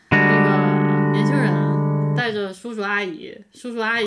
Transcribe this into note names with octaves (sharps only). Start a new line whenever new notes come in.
D3 G3 G#3 F#4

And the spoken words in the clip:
那个年轻人带着叔叔阿姨，叔叔阿姨。